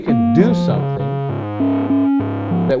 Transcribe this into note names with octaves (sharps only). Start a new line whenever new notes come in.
A#3
F3
C#3
C#3
G#2
C#4
C#4
G#2
F3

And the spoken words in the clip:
could do something that